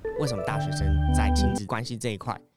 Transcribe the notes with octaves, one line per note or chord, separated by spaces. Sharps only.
A4
B4
D5
E5
D3 G5
D2
B3
G3